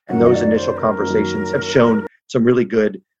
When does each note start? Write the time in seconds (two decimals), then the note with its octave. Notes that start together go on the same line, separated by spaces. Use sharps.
0.09 F#2 D#3 F#3 A#3 F#5
0.26 D#5
0.32 D5
0.54 C5
0.76 A#4
0.99 F#2 D#3 F#3 A#3